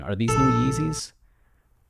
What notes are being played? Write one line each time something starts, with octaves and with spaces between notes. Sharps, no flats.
A#1 A4